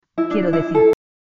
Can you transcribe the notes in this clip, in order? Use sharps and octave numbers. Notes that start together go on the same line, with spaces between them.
E4
D4
E4
A4